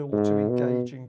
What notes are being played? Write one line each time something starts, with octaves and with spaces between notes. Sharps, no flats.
G#2
B2